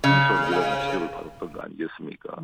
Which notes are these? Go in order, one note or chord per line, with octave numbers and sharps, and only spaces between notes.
C#3